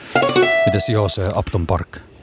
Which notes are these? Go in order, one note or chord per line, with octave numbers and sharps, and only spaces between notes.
F5
C#5
D5
F#4
E5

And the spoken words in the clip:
Mites Joose Upton Park?